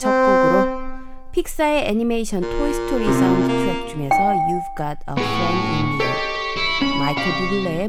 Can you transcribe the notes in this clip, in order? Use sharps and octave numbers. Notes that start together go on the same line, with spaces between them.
C4
A#2
C3
A#3
G5
A2 B3 G#4 C#6
G4 A4 C#5 D#5
E4
C#4 B5
C2 G4 F5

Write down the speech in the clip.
첫 곡으로 픽사의 애니메이션 토이스토리 사운드 트랙 중에서 You've Got a Friend in Me 마이클 부블레의